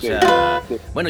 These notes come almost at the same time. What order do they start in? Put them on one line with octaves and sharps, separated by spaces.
F#4 F4 B4